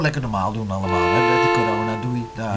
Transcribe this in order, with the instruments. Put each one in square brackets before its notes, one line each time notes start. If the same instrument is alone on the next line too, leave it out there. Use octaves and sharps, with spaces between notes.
[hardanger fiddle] F4 A4